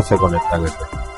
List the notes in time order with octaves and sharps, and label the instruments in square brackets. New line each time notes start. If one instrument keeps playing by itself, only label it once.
[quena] A#5
C6
A#5
A5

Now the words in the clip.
se conectan entre